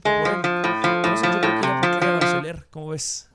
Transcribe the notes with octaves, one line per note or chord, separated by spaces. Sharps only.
G#3
F3
F3
A2
F3
A2
F3
A2
C3
F3
F3
F3